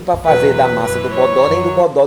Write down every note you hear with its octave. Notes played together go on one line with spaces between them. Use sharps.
E2 B2 F#3 B4
B4
F#2 E3 B4
C#5
F#2 F#3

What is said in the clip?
para fazer da massa do bodó, nem do bodó